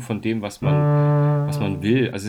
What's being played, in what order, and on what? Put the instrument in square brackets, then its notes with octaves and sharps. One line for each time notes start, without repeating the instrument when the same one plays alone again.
[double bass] D3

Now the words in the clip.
von dem, was man was man will. Also